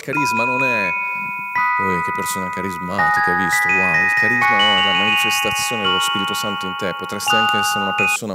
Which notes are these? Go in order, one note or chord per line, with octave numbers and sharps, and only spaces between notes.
B5 F6 D#7
D#7
D#7
C#7
B5 D#6 F#6 B6
G#5 D#6 F#6 A#6
G#6
B6
D#7
A#6
A#6
G#5 C#6 F#6 C#7
F#7
F7
D#7
D#7
F7
A#5 C#6 F6 F#7
G#5 D#6 F#6 F7
D#7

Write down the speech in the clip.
carisma non è Oh, che persona carismatica, hai visto? Wow, il carisma no, è la manifestazione dello Spirito Santo in te. Potresti anche essere una persona